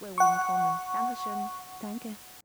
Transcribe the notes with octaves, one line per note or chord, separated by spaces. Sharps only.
F#5 C#6